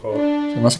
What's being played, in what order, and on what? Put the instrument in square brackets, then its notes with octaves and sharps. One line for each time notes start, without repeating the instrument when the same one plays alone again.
[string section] D4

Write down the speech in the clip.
favor. Se me hace